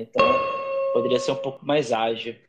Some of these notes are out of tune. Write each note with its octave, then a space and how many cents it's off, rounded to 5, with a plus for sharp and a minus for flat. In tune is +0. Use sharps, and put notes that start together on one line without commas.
C#5 -35